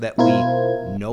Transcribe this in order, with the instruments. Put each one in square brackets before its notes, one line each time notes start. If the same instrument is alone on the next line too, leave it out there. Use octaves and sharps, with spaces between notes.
[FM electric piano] B2 E4 F4 A#4 C5 G#6